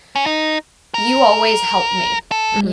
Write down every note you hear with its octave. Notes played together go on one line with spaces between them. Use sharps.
C#4
D#4
A#4
A4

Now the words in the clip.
you always help me. Mhm.